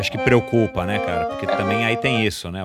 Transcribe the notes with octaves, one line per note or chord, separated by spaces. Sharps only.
C4 G5
C4
C4
C4
A#3 G5
D#5
A#3 F5
C#4 D#5
G4 F5
A#3 G5
A#3
A#3 D#5
G5